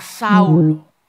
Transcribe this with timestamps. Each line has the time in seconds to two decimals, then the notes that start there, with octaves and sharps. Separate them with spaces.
0.28 G#3
0.33 F#3
0.47 D#3
0.56 F3
0.61 D#3